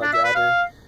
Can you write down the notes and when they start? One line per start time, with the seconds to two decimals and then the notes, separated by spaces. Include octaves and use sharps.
0.02 D4
0.13 E5
0.24 B4
0.35 F5